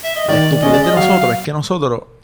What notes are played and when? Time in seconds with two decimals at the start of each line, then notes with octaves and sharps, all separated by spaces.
0.04 E5
0.16 D#5
0.28 D#3 D5
0.62 G#3 C#4 D#5
0.73 D5
0.83 D#5
0.96 F#3 F5
1.21 F5